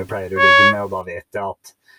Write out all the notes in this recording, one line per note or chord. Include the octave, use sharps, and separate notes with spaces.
C#5